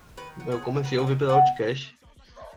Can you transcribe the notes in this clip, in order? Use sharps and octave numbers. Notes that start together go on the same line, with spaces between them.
D#3 B4
B3
G#4
B3
D#3 B4
F#5
D#3 D#5
B3 F#5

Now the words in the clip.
eu comecei a ouvir pelo Outcast.